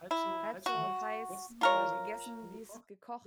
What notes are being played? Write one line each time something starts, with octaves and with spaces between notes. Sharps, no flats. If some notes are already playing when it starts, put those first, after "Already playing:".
E4
F#4
F4 A#4 C#5